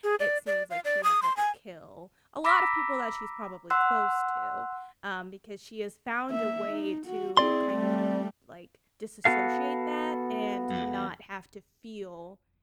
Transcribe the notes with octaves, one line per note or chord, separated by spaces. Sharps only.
G#4
D5
D5
F5
D5
D#6
C6
G#5
A#5 B5 D6 E6 A#6 B6
F#5 C6 E6 F#6
A#3 E5
D#4
F#4
C4 E4 G#4 D5 C6
G3 A3
B3 F#4 A4 F5